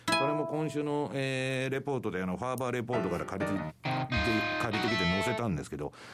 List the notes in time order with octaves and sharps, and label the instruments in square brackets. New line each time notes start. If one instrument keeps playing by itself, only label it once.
[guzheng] E4 G#5
[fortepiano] G2 F3 E5
D#3 D4 D5 D#5
D#2 D#5
[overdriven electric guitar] C3 D#3
D#4 F4
D#4 F#4
A4 E5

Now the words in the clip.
それも今週の、えー、レポートで、あの、ファーバーレポートから借りて、で、借りてきて載せたんですけど、